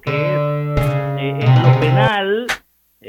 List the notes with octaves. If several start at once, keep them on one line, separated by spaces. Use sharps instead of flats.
D3
C#3
B2
C3
B2
C3
C#3
C3